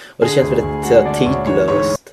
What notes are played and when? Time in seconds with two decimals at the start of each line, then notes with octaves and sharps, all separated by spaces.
0.22 D3 G#4 G#5
0.42 D2
0.63 D2
0.84 G#3 F#4 F#5
1.05 D3 D4 D5
1.26 D2 C#5 C#6
1.47 E3 C#5 C#6
1.68 G#2 C#5 C#6